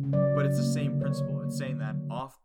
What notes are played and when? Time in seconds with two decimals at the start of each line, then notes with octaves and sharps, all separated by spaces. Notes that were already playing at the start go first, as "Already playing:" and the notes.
Already playing: C#3
0.13 F#3 D5
0.35 C#3
0.57 A#3
0.79 D3
1.01 F#3 C#5
1.23 D3
1.46 A#3
1.67 D3
1.90 F#3